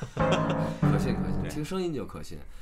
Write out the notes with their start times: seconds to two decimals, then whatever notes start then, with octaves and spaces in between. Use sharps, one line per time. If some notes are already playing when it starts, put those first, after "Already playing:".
0.19 A1 G2 D#3 C#4 C5 D#5
0.82 F#1 D3 F#3 G3